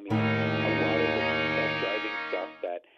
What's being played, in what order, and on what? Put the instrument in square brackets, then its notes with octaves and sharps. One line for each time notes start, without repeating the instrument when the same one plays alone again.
[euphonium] D#2 [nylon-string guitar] A2 D#3 E4 [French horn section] A#3 C#4 D#4